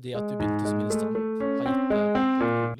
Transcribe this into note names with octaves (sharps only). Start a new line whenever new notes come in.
G#3
G#2
G#3
A3
A3
C#4
C4
G#3
C4
A#2